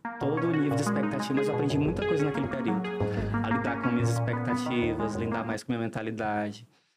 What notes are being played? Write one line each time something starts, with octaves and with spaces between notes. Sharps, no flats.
A#3
B2
C#4
F#4
A#2
G#3
D#4
G#3
G#4
B2
F#2
G#1
G#4
C#4
A#3
A#3
F#3
G#4
G#2
G#1
A#3
A#3
C#4
C#4
A#2
A#2
B3
B3
D#3
D#2
G#3
F#2
A#3